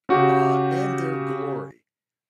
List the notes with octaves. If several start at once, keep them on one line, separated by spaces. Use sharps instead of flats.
C#3 F#4 G4